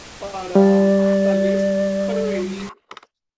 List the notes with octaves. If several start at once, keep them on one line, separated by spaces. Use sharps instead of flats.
G3 D5